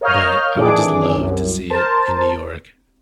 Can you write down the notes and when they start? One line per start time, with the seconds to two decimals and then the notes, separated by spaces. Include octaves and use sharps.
0.01 A#4 C#5 D#5 F5 F6 G6
0.55 F2 D#3 E3 D4 G#4 D6
1.16 C2 F#2
1.70 A#4 C5 A5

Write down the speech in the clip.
But I would just love to see it in New York.